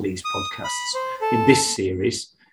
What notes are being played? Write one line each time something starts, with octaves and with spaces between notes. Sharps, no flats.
D#6
B5
C5
A4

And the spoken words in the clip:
these podcasts in this series.